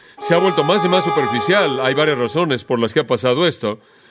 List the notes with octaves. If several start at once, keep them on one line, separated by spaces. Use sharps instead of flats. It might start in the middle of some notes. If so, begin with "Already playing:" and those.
G#4 D6